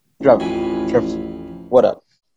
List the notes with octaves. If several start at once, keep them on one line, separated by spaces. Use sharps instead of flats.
A1
F2 G#5 B5